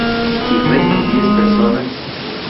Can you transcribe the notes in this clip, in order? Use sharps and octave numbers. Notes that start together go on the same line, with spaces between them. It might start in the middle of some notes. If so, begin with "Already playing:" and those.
Already playing: A#3
B3
D#3
F3
F#3
G#3